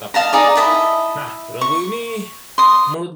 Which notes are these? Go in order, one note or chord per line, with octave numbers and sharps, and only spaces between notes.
D#5 F5 A5 A#5
D#4 G#4 D5
E4 D#5 E5 A5
C#6
C6 D#6